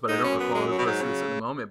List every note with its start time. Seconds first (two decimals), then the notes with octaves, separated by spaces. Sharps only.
0.08 G#2 D#4
0.24 F#2 C#4
0.40 B3
0.54 G#3
0.70 F#3
0.78 B2
0.86 G#2
1.02 C#3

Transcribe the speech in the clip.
but I don't recall who posted this at the moment.